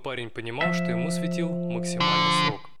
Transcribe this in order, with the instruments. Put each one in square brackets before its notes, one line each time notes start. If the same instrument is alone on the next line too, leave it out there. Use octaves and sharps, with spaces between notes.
[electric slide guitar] F3 E5
[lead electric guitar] D3